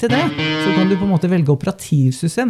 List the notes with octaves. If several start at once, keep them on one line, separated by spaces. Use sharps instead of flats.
C#3
D3
D#3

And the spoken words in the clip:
til det så kan du på en måte velge operativsystem,